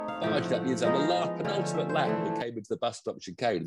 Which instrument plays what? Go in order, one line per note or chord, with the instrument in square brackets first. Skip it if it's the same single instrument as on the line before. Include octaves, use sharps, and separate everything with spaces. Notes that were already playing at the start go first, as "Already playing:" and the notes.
Already playing: [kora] A3 C4 D#4 C#5
F5
A2 F3 A3 C4 G5
F#5
F#5
F3 G#3 B3 D#4 D#5
F5
D3 F3 A3 C#4
E5
C5
E3 A3 D4